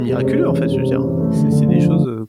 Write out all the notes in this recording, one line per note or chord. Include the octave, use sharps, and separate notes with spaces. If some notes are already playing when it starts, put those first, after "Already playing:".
Already playing: G#3
C3
C#4
E3
G#3
C3
C#4
E3
A3
D3
D3
F3
A3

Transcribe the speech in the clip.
miraculeux en fait. Je veux dire, c'est, des choses